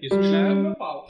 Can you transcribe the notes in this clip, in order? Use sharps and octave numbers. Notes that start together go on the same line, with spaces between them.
G3